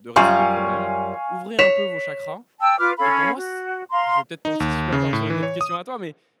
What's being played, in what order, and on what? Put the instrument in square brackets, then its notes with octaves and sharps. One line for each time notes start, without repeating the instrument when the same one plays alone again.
[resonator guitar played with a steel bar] F#2 G3 F4 [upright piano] F5 G#5 C#6
[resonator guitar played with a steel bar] C#5 [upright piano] B6 E7 F7
[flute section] G5 A5 E6
F4 B4 D6 F6
C#4 A4 F5 B5
F#4
F5 A#5 C6
[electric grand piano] D#4
D#2
C#3
A2
E3
C#5
D#6